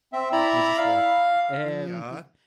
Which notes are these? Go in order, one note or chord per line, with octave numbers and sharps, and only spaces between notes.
C4 E5
E4 D5 E5 A#5 B5
F5